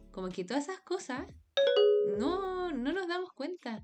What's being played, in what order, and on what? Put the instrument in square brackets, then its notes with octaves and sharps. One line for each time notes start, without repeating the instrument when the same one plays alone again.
[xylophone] C#5
B4
G#4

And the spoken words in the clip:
Como que todas esas cosas no, no nos damos cuenta.